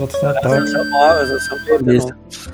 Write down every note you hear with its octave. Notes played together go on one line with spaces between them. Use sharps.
C#5
A3 D4 G6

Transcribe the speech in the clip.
outra ação, ataca. ação móvel, as ação Beleza.